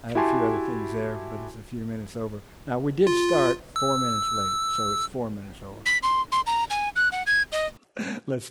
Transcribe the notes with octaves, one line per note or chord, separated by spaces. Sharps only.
E4 F#4 G4 G#5 A5 C6
F4
E6
B6
C6
C6
A#5
G#5
F#6
F#5
G#6
D#5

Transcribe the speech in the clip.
I had a few other things there, but it's a few minutes over. Now, we did start four minutes late, so it's four minutes over. Let's